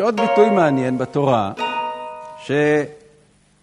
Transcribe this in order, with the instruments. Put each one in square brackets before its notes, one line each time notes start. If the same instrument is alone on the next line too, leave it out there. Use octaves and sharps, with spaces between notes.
[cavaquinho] A#4 C#5 F5 C6
B4 D#5 A#5